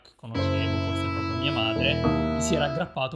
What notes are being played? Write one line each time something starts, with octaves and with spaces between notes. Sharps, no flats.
F#1 E4 C5
E1
D#2 A#3 D#6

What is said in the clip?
che conoscevo, forse proprio mia madre, gli si era aggrappato